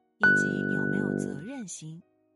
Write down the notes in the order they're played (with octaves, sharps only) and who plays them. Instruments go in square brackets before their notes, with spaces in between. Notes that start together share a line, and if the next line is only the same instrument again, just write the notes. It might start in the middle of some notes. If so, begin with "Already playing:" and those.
[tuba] G1 [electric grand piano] F#6